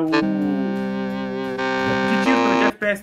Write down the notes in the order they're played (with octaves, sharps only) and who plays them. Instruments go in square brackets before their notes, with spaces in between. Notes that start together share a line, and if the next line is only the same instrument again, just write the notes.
[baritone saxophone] D3
[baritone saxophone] C3 [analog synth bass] G3
[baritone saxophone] C3
[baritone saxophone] A#2 [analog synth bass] C4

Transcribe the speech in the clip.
o. De tiro também, de FPS